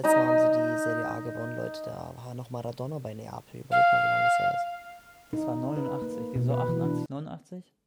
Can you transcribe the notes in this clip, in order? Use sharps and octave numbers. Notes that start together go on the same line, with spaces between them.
D#4 D#5 A#5
F5
D#4
B4
A#3
B2
B4
E3
D4